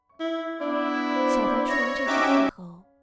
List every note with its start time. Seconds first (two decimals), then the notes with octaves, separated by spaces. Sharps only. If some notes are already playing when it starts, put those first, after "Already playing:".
0.20 E4
0.61 B3 D4 E4
1.15 C5
1.69 C#5 A#6
2.07 C#4 D#4 F#4 G4 C#5 E5 D6